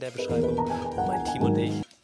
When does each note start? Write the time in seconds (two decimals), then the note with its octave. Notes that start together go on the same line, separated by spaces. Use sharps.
0.18 B4
0.28 E2 D#3 A#3 A#4
0.43 B4
0.58 A#5
0.70 G#5
0.85 G#5
0.98 F#5
1.12 G#5
1.27 G#5
1.40 G#2 D#3 F#3 G#5